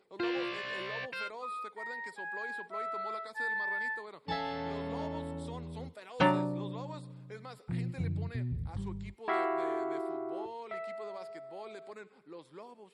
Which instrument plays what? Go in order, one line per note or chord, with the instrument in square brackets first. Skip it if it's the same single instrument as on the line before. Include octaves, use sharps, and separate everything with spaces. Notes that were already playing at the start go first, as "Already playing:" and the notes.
[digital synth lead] F4 [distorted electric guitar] C5 D5
[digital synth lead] A6
[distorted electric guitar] C5 [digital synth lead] F6
[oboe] D#6
A#5
G#5
E5
A5
[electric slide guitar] E2 F5 [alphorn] C#4 [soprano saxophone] A4 [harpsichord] E5 G#5 A5
[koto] C3 F#3 D4 D5 A#5
[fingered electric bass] B2 F3
F#2 D3 E3 F3
B2
A1 D#2
G#1 C#3 G3
[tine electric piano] E4 F#4 G4 E5 F5
E5